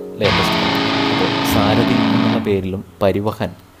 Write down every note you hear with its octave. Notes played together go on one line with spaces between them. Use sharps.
A2 C#3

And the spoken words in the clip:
ലേറ്റസ്റ്റ് കണ്ടത്. അപ്പോൾ സാരഥി എന്നുള്ള പേരിലും പരിവഹൻ